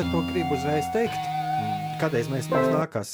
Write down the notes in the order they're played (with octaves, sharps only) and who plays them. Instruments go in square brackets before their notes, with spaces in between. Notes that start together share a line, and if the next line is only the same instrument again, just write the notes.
[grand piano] F2 [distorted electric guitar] F5
[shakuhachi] F#5
[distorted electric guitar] D#3 [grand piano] F#7
[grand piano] C3 A4 [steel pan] C5 E5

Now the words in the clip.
ar to gribu uzreiz teikt? Mm, kādreiz mēs, mums nākās